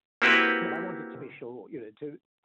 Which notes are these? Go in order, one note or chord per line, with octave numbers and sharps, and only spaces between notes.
A#3 C4 E4 F#4 G4 B4